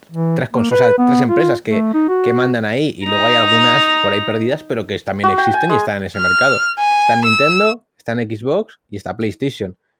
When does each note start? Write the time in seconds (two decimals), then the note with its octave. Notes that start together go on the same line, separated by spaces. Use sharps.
0.12 E3
0.53 A#3
0.71 B4
0.98 B3
1.27 F4
1.67 A3
1.94 D#4
2.09 F#4
3.05 D#4 A#5
5.23 F#4
5.38 G5
5.54 G#5
5.70 G#3
6.17 F6
6.79 G#5
7.25 E6